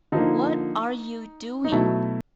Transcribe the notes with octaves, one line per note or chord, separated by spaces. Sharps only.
D3 F3 A#3 D#4
D#4
B2 F#3 A3 E4